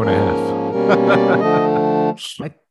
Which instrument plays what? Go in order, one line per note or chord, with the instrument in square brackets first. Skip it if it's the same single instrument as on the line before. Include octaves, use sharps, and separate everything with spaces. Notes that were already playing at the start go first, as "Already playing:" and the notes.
[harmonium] G#2 F3 A#3 C#4 A#4
B2 G3 A#3 C#4 A#4
D5
D3 F3 A3 D#5